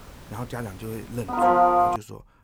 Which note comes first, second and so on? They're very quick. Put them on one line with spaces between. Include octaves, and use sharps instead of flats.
B3 A#4 F4 F3